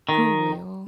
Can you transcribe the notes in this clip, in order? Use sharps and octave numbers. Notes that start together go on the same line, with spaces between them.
D#3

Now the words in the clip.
그런 거예요.